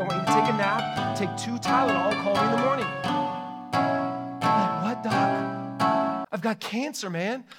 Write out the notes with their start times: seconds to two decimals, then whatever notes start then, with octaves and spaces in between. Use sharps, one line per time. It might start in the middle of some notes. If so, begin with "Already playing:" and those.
Already playing: C#3 E3 G5
0.10 E5
0.27 D3 A3 D4 D5
0.45 E5
0.63 G5
0.79 F#5
0.96 A2 G3 B3
1.65 F#3 C#4 E4 D5
1.88 C#5
2.11 D5
2.35 C#3 F#3 C#4 E4 E5
2.58 D5
2.81 C#5
3.04 F#3 B3 D4
3.73 B2 F#3 C#4 E4
4.41 B2 F#3 A3 E4 A4
5.10 B2 G3 C#4 E4 G4
5.80 F#3 A3 C#4 E4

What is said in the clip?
I want you to take a nap, take two Tylenol, and call me in the morning. You'd be like, What, doc? I've got cancer, man.